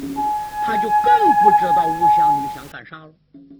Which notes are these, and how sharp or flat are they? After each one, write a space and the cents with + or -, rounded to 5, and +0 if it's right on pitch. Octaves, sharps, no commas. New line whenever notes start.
G#5 +25